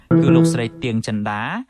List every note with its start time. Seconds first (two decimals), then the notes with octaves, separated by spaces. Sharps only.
0.11 E3
0.28 E3